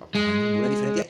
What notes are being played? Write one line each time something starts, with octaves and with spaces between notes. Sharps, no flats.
G#3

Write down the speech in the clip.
no hay ninguna diferencia.